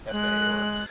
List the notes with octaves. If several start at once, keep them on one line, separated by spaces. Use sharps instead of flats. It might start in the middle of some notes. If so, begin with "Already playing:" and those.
G#3 F#6